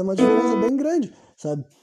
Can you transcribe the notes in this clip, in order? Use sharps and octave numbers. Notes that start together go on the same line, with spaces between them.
B3 E4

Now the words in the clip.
Uma diferença bem grande, sabe?